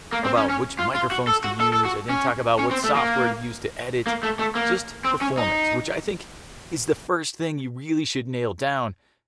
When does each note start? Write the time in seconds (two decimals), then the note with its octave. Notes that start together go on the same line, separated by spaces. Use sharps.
0.13 A#3
0.25 C4
0.37 C#4
0.50 C#4
0.79 F4
0.95 F4
1.11 F#4
1.27 A4
1.44 F#4
1.60 A4
1.73 A4
1.85 F#4
2.09 C#4
2.59 C#4
2.71 C4
2.84 A3
2.95 A#3
4.07 A#3
4.23 A3
4.39 A3
4.55 A#3
5.05 C4
5.21 C#4
5.38 D#4